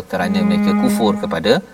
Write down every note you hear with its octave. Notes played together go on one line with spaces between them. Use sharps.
G#3